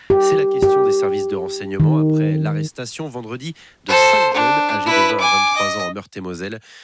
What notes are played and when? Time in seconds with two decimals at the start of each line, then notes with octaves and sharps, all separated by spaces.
0.10 G4
0.63 G4
1.80 D#3
3.88 A4 C5
4.34 D4
4.86 E4 B4
5.21 G#5 D6
5.56 D#5